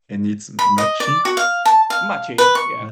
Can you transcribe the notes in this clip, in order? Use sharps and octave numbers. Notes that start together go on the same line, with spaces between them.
B5
D#5
D5
F#4
F5
A5
F5
B4
C#6